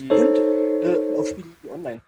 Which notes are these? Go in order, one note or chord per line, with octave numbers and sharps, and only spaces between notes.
D#4 A4 C5 C#5